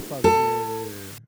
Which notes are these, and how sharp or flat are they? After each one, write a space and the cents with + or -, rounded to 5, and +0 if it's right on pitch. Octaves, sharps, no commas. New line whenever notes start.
A4 +25